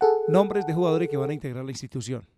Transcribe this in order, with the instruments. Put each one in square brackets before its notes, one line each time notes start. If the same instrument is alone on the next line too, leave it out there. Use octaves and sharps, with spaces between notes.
[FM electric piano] G#4 A4 F#5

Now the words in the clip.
nombres de jugadores que van a integrar la institución.